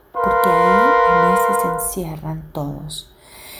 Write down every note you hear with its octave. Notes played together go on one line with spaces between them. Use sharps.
A#4 B4 F5 C6